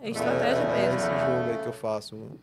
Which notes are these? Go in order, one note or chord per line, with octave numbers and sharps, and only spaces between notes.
E2 C#3 A3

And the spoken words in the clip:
É Então, estratégia é, mesmo, É esse né? jogo aí que eu faço